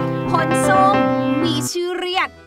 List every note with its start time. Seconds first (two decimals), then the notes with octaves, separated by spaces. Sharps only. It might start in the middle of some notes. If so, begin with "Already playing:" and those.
Already playing: C3 E3 C4
0.25 C3 E3
0.38 C4
0.51 C4
0.63 B2 D4
0.74 C4
0.94 C4
1.03 B2
1.41 B2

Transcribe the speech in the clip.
ผลส้มมีชื่อเรียก